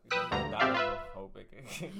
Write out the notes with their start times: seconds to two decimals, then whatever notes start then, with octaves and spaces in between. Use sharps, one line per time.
0.10 B4 G5 D#6 E6 F#6
0.31 D2 G2 D3 A#5
0.59 G#1 C4 G4 D5 E5 F5
0.74 F4 B4 E5